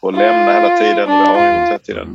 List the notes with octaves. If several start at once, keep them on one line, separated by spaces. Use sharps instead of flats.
F4
D4
F4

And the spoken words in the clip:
på att lämna hela tiden och det har hon gjort hela tiden.